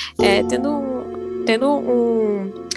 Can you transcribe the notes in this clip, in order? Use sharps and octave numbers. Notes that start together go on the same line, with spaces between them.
A#3 F4 F#4 A4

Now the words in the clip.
é, tendo um, tendo um,